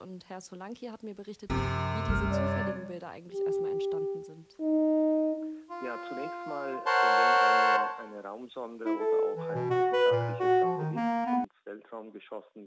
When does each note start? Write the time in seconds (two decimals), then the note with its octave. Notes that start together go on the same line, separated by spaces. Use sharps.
1.50 F#2 C3 F3
2.08 G3 A3 F6
2.31 C#5 D5
3.32 G4
4.61 D#4
5.69 F4
6.86 A#4 C5 C#5 F#5 A5 C6
8.86 E4
9.00 A4
9.35 E3
9.55 B2
9.70 F#4
9.93 B4
10.12 A#2
10.40 F#4
10.65 F3
10.77 D#3
10.96 A#3
11.27 B3